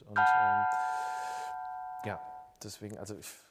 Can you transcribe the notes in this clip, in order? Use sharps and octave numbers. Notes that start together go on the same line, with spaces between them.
F#5 A5 B5 F6 G6